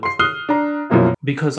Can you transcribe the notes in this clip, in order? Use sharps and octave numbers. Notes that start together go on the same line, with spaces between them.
C6 C7
D#6 F6 F#6 C7 G7
D4 A#5
F#2 B2 F3 A#3 E4 F4